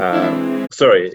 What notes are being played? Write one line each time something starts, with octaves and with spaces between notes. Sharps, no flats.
E3 G#3 C4 D4 E4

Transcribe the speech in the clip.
uh, sorry,